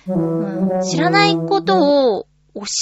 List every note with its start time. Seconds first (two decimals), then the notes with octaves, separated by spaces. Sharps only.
0.06 F#3
0.15 E3
0.52 F#3
0.60 G3
0.66 F#3
0.90 E3
1.65 F#3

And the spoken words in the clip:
うん。知らないことを教